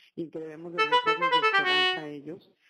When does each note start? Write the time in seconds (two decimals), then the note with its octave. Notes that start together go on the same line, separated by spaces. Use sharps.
0.78 A4
0.92 B4
1.07 A4
1.21 C5
1.31 B4
1.43 A4
1.53 G4
1.64 F#4